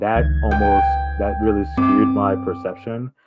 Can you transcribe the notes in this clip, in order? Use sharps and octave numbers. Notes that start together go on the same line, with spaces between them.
C#2 D#3 G#6
G5
G2 C4 D6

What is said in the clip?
that almost that really skewed my perception